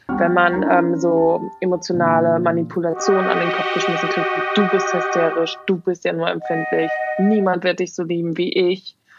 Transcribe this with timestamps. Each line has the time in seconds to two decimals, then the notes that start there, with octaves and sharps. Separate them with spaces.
0.09 G3 B3 F#5 G5 C#6 F6
0.53 C#4 D4 E4 A#4 C5 A#5
1.13 G4 A5
1.94 A#2 D3
2.90 F#4 G4 D#5
6.40 D#5 F#5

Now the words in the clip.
wenn man ähm, so emotionale Manipulationen an den Kopf geschmissen kriegt, wie du bist hysterisch, du bist ja nur empfindlich, niemand wird dich so lieben wie ich,